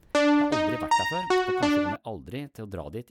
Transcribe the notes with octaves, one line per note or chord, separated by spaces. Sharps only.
D4
D#4
A#5
F#4
D4